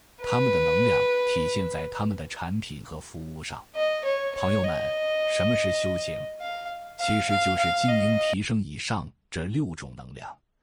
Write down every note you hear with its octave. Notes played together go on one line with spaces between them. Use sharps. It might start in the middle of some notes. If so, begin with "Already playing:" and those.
B4
D#5
C#5
C#5
D#5
F5
F5
F5
F5
D#5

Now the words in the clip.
他们的能量体现在他们的产品和服务上。朋友们，什么是修行？其实就是经营提升以上这六种能量，